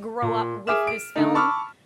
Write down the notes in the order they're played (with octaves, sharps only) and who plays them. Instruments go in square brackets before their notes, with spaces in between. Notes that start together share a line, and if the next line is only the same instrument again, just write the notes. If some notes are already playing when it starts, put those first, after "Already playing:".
[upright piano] A#2
G#4 E5 D6 F6 E7
D7
D3 D#4
A5 B5 C#6 D6 E6 F6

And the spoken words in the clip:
grow up with this film,